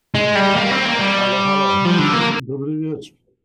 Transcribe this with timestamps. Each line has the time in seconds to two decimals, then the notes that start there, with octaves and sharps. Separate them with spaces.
0.15 G#3
0.35 G3
0.56 A#3
0.71 C4
0.85 A#3
0.99 G3
1.85 F3
1.99 D3
2.13 A#3